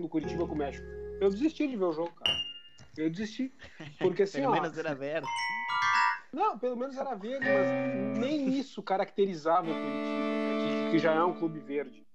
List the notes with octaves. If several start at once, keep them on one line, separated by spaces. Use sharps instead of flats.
C#2 A2 F3 F#4 G#4 G#6
F7
A#5 C6 C7
B6 C#7 F#7
B5 D6 F6
C#6 D6 G6 A6 B6 C7
A#5 B5 F#6 G#6 A#6 E7
C3 B3 G4 C#5 A6 A#6
A3 D4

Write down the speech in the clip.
do Curitiba com o México. Eu desisti de ver o jogo, cara. Eu desisti. Porque assim, pelo ó, menos era verde. Não, pelo menos era verde, mas nem isso caracterizava o Curitiba, né? Que, que já é um clube verde.